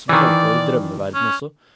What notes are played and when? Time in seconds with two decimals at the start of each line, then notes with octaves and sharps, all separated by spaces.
0.09 D#3 E3 D5
1.14 C#4